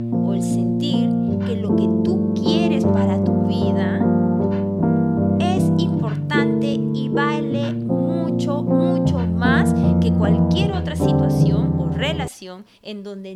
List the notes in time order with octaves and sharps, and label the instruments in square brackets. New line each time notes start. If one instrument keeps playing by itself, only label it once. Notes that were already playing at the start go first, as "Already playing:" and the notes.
Already playing: [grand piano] A#2
F3 A#3
A#2
F3 A#3
G2
F3 A3 E4
G2
F3 A3 E4
G2
F3 A#3
G2
F3 A#3
G2
E3 A#3
G2
E3 A#3
D3
A3 E4 A#4
D3
A3 E4 A#4
A#2
F3 C4
A#2
F3 C4
F2
E3 A#3
F2
E3 A#3
E2
D3 G3 C4 G4
E2